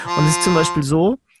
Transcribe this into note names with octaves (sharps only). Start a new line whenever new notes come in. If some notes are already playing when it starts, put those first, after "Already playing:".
F3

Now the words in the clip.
Und es ist zum Beispiel so,